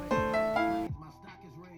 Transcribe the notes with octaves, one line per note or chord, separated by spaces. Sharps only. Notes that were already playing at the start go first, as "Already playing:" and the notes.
Already playing: D4
A3 C5
E5
E4 F5